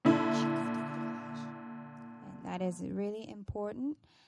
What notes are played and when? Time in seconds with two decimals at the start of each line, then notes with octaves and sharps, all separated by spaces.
0.05 A#2 D3 E4